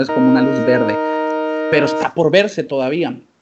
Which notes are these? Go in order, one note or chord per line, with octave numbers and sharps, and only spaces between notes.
D#4 A#4